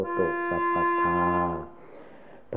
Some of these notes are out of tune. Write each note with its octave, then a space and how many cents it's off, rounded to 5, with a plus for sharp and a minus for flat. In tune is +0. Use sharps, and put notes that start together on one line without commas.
F4 -20